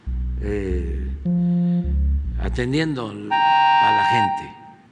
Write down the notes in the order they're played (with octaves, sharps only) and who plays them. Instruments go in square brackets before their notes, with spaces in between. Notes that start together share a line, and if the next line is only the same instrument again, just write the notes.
[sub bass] B1
C2
F3
C#2
A#1
[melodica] G5 A#5